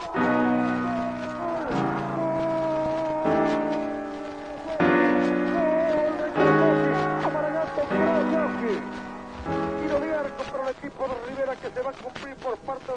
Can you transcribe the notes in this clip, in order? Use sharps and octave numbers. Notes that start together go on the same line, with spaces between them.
B2 F#3 B3 D#4 F#4
C#3 E3 G3 A#3
E3 A3 D4 G4
F#3 B3 D4 F4
D#3 G#3 C#4 F#4
G3 B3 D#4 F#4
E3 G#3 C#4 E4